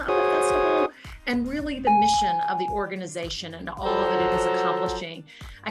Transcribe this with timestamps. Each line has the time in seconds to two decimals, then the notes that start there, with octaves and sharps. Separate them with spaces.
0.08 F#4 G#4 C5 C#5 D#6
1.87 G#5
3.85 F3 F#3 A4 C5 F#5 A#5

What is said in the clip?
of the festival and really the mission of the organization and all that it is accomplishing. I